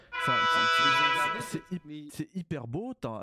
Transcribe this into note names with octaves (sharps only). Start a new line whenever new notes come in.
E4 B4